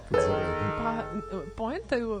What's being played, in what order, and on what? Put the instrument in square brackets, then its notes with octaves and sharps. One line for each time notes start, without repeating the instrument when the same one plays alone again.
[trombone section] D#3 [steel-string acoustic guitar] G#4 [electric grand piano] A4 [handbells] B4 C#5